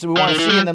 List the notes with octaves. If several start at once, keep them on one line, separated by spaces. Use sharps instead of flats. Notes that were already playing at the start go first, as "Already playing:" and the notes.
D#3
D#3
E3
G3